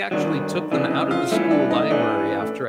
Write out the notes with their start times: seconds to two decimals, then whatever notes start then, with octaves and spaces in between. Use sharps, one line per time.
0.11 G2 D#3 F#3 D4
0.72 F2 C#3 E3 D4
0.91 D#4
1.11 F4
1.31 G2 E3 A3 C#4 E4
1.51 D4
1.71 D#4
1.90 A2 E3 A3 C#4 D4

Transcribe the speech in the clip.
actually took them out of the school library after